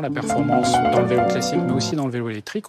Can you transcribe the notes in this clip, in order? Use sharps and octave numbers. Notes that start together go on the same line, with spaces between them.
D3
A3
F5
D3
B2 F5
B2 F5
F#5
A3 F5
F#3 D5
B3
F5
F#3
B3
F3
A2